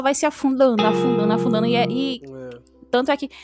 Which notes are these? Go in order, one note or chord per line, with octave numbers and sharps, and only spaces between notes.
C#2 F#3 F4 G#4 A#4